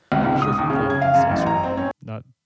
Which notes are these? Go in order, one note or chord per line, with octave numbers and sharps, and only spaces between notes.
C#2
G#2
D#6
D#2
C#3
G#6
F5
F#2
A1
A#5
C4
C#4